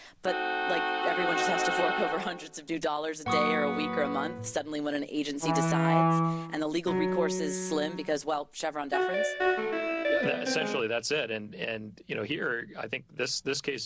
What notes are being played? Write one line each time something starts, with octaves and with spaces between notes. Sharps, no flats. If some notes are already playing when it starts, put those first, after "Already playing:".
A3 C4 D#4 F#4
A2 F#3 A#3 B4 F#5 C#6 D#6
E3
F#3
F#4
D5
F#4
A3
E4
D5
B3
C4
G#3